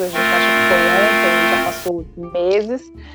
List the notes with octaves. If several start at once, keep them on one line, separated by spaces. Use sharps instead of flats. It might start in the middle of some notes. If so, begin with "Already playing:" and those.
A3 C4 F4 A#4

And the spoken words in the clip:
A gente acha que foi ontem e já passou meses.